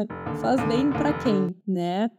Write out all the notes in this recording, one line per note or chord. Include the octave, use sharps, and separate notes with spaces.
F1
D#2 D3
F1
D#2 D3
F1
D#2 D3
F1
D3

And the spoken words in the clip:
Faz bem para quem, né?